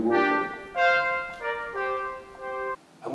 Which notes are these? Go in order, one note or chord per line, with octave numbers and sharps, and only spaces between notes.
D4 G4
C5 F5
A#4 D5
G4 C5
G4 C5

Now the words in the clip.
will be. And